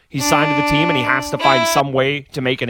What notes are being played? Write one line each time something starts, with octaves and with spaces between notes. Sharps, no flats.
D4
E4